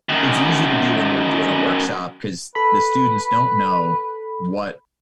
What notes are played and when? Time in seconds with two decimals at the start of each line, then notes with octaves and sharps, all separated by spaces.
0.09 F#2 D#3
2.55 A4 B4 B5